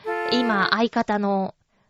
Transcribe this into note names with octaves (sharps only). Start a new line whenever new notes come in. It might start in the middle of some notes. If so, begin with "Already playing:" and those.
F4 A4